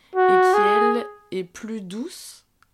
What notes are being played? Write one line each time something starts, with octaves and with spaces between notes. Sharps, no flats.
F#4
G#4